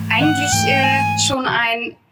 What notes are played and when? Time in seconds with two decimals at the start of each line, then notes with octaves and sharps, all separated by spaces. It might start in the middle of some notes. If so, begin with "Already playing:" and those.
Already playing: G#2 E3 A3
0.21 F#5
0.52 G#2 E3 A3 G5
0.83 G#5